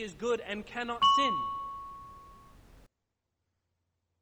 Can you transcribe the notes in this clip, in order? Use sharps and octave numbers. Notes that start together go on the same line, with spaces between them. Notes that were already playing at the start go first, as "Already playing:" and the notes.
C#6 F#7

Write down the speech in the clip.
is good and cannot sin.